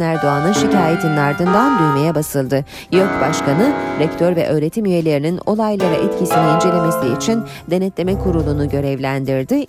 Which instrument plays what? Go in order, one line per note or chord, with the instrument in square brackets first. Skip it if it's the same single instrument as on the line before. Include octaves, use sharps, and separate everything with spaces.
[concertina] D5 F#5 G5
[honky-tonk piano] F1 C#3 A3
[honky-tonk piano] G3 F#5 [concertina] F5
[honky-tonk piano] G4 [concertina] G#4 A#4
[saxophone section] F#2 B2 D#3 E3 F#3 G#3
[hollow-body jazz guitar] G3 A3 [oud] B3 E4 A4
[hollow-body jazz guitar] E3 G#5 [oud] A3 B4 [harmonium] C5 [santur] E5 F5
[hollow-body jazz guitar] C#3
[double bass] C2 G2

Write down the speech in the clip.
Erdoğan'ın şikayetinin ardından düğmeye basıldı. YÖK Başkanı, rektör ve öğretim üyelerinin olaylara etkisini incelemesi için denetleme kurulunu görevlendirdi.